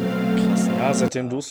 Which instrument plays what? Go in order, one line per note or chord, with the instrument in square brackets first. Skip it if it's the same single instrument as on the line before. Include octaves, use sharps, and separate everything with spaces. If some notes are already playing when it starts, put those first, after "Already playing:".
Already playing: [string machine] B2 F#3 A3 C4 F5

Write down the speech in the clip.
Krassen. Ja, seitdem Dorf.